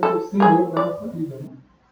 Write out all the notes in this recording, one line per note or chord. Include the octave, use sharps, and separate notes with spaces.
A4
A#3 G#4
D5